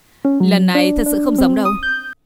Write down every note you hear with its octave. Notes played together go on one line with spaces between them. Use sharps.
C#4
F#3
D4
D4
C4
D#6
G6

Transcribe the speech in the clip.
Lần này thật sự không giống đâu.